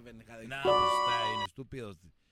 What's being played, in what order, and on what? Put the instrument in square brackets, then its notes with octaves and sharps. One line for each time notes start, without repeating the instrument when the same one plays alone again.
[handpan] F#4 D5 [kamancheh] B5